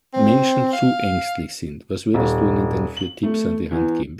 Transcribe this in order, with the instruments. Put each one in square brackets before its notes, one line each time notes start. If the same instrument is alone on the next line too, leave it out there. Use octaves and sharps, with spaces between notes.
[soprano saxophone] C4
F5
[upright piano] D#1
F#7
A3
E2